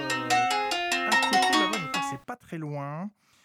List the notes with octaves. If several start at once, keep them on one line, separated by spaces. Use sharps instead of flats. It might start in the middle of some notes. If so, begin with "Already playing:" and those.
Already playing: D#4
C4
C4 F#5
G#4
F4
C4
C4 A#5
A#5
F#4 C6
A#5
D#4 C#6
C4
C#4